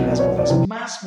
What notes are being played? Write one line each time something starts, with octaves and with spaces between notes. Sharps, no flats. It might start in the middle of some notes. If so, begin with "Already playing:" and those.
Already playing: C2 B2 F#3 D#5
D5
C#5
D5
C3 E3